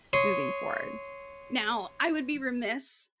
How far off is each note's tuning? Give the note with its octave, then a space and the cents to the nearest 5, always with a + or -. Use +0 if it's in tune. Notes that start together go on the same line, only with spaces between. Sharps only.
C#5 +0 C6 -15 D#6 +0